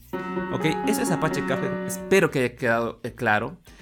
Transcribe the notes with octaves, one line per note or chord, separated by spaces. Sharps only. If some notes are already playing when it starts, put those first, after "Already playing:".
F#3
F#3
G#4
C#4
F#3
F#3
D5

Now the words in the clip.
Ok, eso es Apache Kafka. Espero que haya quedado eh, claro.